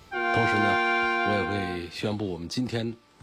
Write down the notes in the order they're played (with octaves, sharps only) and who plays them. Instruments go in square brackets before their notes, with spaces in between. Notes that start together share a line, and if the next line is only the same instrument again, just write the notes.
[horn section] A#3 F4 F5 G5